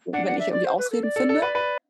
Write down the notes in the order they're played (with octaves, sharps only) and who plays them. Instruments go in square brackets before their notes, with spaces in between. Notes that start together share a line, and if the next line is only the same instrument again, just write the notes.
[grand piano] D4 [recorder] F#5
[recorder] F#5
E5
D5
C5
B4
A4
D5
[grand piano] A4
A4
B4
B4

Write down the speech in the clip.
Wenn ich irgendwie Ausreden finde,